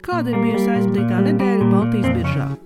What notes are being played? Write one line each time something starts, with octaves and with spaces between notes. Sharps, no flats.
A#2
G3 A#3
G3
A#2
A#2
G3
G3
A#2
A#2
F2 C4
C#3 C#4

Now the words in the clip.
kāda ir bijusi aizvadītā nedēļa Baltijas biržā.